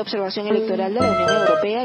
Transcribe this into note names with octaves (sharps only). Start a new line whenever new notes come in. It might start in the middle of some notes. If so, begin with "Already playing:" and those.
A3
G1 E5 C7
D#3 G6
D#5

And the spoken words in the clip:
observación electoral de la Unión Europea,